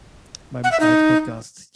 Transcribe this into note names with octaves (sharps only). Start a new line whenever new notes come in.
F#5
E5
D#4